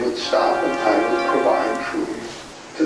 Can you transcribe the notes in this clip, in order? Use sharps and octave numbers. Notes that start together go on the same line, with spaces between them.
C#4 F4 G4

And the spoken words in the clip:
would stop and I would provide food to